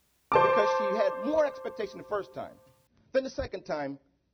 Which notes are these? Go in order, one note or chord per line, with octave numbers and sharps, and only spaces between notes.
C5 A5 D6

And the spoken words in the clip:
because she had more expectation the first time. Then the second time,